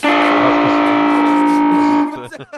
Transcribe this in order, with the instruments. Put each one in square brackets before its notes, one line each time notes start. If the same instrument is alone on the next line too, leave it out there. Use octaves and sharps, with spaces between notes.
[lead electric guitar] D4 F4